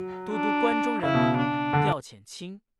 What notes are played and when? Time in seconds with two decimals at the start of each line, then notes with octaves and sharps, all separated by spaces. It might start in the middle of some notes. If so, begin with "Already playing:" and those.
Already playing: F#3
0.32 D4
1.02 C#3 E4
1.14 B2
1.38 D4
1.73 D3